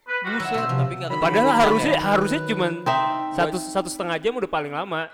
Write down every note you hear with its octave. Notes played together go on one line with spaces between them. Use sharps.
B4
G3 F4 F#4
F#3 E4 E6
B2 C5
C3 F3
D#3 F#3 B5
B4
C4 D#4 E5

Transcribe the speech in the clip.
Buset. Tapi nggak ketemu Padahal harusnya ya? harusnya cuman satu satu setengah jam udah paling lama.